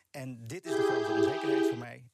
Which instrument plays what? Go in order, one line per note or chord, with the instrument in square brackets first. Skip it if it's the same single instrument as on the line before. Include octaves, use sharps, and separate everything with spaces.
[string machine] E4 G4 G#4 G6